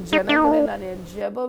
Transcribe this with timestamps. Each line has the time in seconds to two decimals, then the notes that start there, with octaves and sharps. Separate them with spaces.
0.13 D#4
0.29 D4
0.36 D#4
0.44 D4
0.51 D#4
0.59 D4